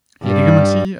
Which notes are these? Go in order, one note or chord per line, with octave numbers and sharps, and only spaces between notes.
G2 G3